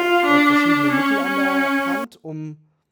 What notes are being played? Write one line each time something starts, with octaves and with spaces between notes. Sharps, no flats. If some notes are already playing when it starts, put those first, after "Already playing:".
Already playing: F4
D4
C#4
C#4